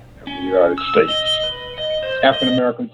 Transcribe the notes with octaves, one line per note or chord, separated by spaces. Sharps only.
C#4
E6
D#5
B4
D#5
C5
D#5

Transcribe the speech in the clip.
of the United States. African Americans